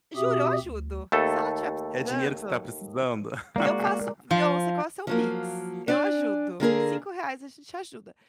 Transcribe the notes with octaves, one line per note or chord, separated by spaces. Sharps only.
B2 C4 F#4 G4 E5 D#6
D2
D#2 A3 A4
G#3 A#3 F#4 D5
A#4
F3
F3 F#3 A#3
D4 D5 G#5
D3 A#3 G#4 A#4